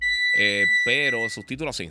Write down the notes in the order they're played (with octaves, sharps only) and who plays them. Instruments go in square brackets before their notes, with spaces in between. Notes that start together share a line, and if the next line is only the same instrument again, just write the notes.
[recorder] B6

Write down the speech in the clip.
Eh, pero subtítulos sí.